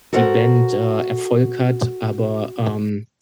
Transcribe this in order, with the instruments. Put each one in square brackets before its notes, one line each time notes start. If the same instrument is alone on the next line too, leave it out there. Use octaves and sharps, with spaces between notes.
[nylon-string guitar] F#4 A4 A#4 C5 F#5